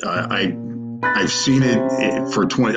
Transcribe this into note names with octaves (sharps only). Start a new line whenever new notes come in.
A#2
B4 B5 F#6 A6
C3 C#4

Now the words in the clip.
I, I have seen it for twenty.